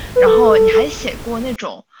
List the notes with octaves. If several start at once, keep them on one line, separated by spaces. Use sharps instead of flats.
B4
A4
A4